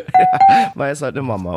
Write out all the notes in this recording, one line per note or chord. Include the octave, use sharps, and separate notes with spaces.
F#5
G5